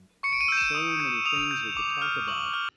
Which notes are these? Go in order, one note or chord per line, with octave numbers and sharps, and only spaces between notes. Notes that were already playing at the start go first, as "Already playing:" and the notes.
C#6 C#7
D7
D#7
E6 G6
E7
D#6
G6
D#6 F7
G6
D6
F6
C#6 F#7
F6